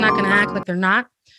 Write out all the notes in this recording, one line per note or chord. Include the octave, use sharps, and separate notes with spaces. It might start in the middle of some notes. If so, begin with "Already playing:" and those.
Already playing: D2 C#3 F#3 A#3
C6 D6
D#6 F6